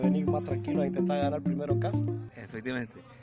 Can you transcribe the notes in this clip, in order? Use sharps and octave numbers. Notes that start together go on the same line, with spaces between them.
F#3 D4
G#2 F4
G#2 F4
D4
F#3 F4
F#3 F4
G#2 C#4
F3 D4
A2 F4
A2 D4
F4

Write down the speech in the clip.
venir más tranquilos a intentar ganar primero en casa. Efectivamente.